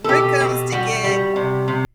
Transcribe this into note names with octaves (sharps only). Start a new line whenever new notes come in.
A4
B2 G4
B2
G3 F#4
G3
C3
C3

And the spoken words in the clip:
Rick comes to get